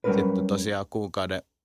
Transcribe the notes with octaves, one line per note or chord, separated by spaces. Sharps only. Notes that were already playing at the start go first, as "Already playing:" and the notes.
F#3 G3 B3 C#4 A#4 B4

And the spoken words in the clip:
Sitten tosiaan kuukauden